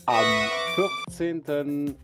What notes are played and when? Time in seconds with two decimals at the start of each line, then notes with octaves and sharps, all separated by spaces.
0.11 B4 E5 F#5 C#6 D#6 A#6
0.54 D6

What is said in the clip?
Am 14.